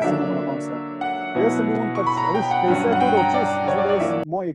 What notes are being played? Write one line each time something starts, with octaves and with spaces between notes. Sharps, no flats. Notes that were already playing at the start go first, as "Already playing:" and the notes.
D3 F#3 A#3 D4 E5
F#5
B2 F#3 B3 E4
C#6
B5
A#5
G5
F#5
G2 F#3 C#4
F#5
G5
A#5
D5
C#5
D5
D5
E3 A#3 E5